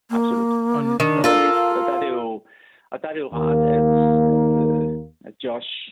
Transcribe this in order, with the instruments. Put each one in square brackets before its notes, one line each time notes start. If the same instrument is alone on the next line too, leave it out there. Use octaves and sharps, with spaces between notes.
[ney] A#3
[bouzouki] D#3 [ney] D4
[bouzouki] F4 A4 A#4
[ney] F5
[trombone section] D#2 D#3 A#3